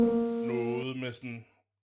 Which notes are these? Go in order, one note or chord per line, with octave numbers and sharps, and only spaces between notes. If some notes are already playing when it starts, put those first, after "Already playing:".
Already playing: A#3